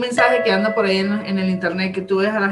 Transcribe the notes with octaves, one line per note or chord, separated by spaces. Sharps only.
C#5 E5